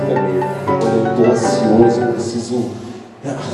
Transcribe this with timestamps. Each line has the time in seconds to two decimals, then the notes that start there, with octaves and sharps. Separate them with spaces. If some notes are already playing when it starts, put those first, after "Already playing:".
Already playing: C#3 G3 D4
0.16 A5
0.41 A5
0.67 C#3 F#3 C#4 B5
0.86 G5
1.05 F#5
1.24 E5
1.43 C#3 G3 B3 D4 G5
1.63 G5
1.82 G5
2.01 F#5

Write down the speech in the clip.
comer, porque quando eu estou ansioso, eu preciso